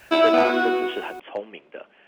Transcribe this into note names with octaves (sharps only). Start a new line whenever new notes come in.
E4
E4
B3
F#4